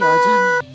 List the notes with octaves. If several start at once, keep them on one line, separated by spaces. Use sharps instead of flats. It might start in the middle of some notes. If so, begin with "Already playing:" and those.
B4